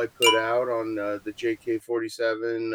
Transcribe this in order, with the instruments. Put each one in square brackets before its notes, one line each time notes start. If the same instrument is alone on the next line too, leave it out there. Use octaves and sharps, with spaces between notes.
[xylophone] B5 D7 F7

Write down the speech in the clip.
I put out on uh, the JK47